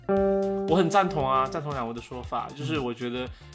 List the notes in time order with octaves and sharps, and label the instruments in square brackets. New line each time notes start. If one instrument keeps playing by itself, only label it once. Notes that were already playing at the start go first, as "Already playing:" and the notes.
[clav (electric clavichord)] G3 D5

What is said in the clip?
我很赞同啊，赞同两位的说法，就是我觉得